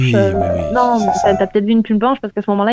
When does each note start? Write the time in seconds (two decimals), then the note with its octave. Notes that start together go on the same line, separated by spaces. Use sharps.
0.34 D#5 F5
0.41 D5 E5
0.49 C#5 D#5
0.59 D5 E5
0.75 D#5 F5
1.00 F5 G5
1.08 F#5 G#5
1.16 F5 G5
1.24 E5 F#5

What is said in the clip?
oui, euh, oui, oui, non, t'as peut-être vu une plume blanche parce qu'à ce moment-là,